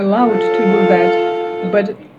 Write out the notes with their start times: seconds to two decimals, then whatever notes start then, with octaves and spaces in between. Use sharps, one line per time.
0.19 F4 A4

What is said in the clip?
allowed to do that. But